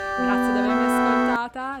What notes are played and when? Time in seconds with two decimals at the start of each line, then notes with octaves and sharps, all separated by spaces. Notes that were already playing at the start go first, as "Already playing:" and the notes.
Already playing: G4 D5 G5
0.20 B3
0.66 F#4 A4 E5 G5